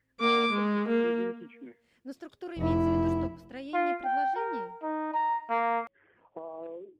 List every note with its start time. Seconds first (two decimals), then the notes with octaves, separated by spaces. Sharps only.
0.20 A#3 D6
0.52 G#3
0.88 A#3
2.57 F1 E4
3.74 F4
4.05 G5
4.36 A#4
4.83 D#4
5.14 A#5
5.50 A#3